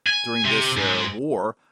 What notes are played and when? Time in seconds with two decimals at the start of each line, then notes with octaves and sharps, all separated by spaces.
0.06 G#5
0.45 C3
0.77 G#2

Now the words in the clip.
during this uh, war,